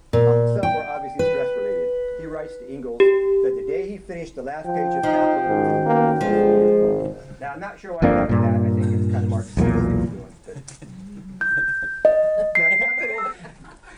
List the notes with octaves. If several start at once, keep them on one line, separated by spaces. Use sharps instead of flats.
A#2
G5
B4
G4
F3 G5
F3 D#4
G#2 D#3 C#4 F#4
A#3
G1 F3 G#3 G#4
G#1
G1 F2 A#3 D4
G2 A#2
B1 E2 A#2 A#3
G6
D#5
C7
E6